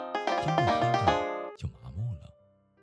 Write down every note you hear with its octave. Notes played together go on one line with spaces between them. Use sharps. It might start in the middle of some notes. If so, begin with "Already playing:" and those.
Already playing: F3 C4 D#4
G#4
G3 C4 F4 G4
G#4
G4
F4
G3 A#3 D#4 G4
F4
G4
F3 G#3 D4 G#4